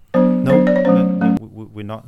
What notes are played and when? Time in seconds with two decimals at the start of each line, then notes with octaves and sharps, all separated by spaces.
0.14 F#3 B3 D4 C5
0.50 F#3 B3 D4 C5
0.67 D5
0.76 C#5
0.85 F#3 A3 C#4 C5
1.21 F#3 A3 C#4